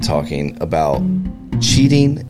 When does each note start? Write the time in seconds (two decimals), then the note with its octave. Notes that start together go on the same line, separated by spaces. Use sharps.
0.01 A#3
0.93 D3 F#3
1.25 C4
1.52 A#2
1.68 F#2 B2